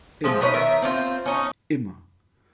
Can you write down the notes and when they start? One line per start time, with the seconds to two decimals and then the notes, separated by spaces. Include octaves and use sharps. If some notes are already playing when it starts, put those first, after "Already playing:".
0.24 F3 G#3 C4 F4
0.41 C#4 D#4 B4
0.54 D#3 A#4 E5
0.82 C4 D4 F4 C5
1.26 C#4 D#4